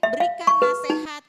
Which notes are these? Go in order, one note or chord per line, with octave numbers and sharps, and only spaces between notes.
E5
F5
C#6
B4
D#4